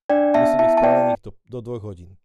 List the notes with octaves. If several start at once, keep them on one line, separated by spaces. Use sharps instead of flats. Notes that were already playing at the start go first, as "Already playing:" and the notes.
D4 D5 G5
B3 E5 A5
E4 E5 A5
A5
B3 D5 G5